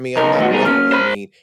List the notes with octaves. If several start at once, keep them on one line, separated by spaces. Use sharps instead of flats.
B1 A#4 D#5
D#2 A3 F#4
G3 G#4 A#4
A#3 C#4 F6
C5 B5